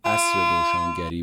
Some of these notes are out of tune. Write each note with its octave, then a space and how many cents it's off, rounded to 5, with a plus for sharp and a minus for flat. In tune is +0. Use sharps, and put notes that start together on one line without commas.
F4 -35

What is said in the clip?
عصر روشنگری